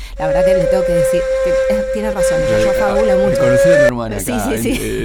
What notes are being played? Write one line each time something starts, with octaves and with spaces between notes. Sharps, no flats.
C#5
C#5
C5
C5
C#5
C5
C#5
D5